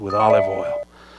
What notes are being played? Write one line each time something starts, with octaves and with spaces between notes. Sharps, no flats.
D#6
E5
D5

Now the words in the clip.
with olive oil